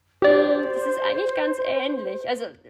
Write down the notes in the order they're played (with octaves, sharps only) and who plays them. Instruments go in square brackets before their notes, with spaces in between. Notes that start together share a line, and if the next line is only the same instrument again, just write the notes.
[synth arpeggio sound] G4 D5 [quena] C5